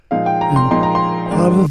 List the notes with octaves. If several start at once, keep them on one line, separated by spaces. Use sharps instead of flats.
A#2 F3 G#3 D#4 F5
G5
A#5
C6
A#2 F3 G#3 D#4 C6
A#5
C6
G#2 D#3 G#3 D4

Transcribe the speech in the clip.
And out of